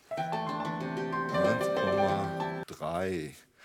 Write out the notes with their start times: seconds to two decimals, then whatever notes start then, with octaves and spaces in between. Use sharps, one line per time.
0.11 E5
0.17 E3 G5
0.32 A3 A5
0.47 D4 C6
0.60 E3 A5
0.80 C3
0.97 G4
1.12 G4 C6
1.29 C4
1.34 D5
1.44 G3 C5
1.61 G3 D5
1.76 A4 C5
1.87 D5
1.92 G3
1.98 G5
2.08 E3
2.24 G4
2.40 E4 A5